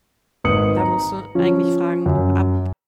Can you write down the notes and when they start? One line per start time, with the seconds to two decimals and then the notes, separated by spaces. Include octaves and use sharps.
0.44 G#1 B4 D#6 C#7 F#7
0.77 A#5
1.35 F3 C#4
2.06 F#2